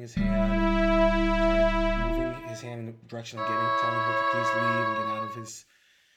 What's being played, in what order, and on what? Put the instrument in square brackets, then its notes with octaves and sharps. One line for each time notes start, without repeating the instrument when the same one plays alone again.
[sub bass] D1 [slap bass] G3 [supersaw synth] E4
[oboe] E4 [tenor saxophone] C#5